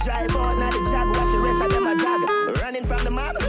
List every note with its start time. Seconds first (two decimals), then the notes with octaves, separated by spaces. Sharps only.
0.19 E4
0.30 F4
1.62 G4
1.84 E4
2.06 F4
2.28 G#4